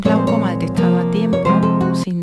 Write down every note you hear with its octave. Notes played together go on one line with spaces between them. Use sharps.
A#2 F3 G#3 C4 C#5
C5
C#5
C3 F3 A#3
C#5
C3 F3 G#3 C4 C5
A4
F#4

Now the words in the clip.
glaucoma detectado a tiempo, sin